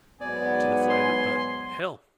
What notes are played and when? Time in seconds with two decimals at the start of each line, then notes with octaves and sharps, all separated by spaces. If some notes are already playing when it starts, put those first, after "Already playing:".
0.21 G#2 F#3 B3 D5 G#5
0.90 C6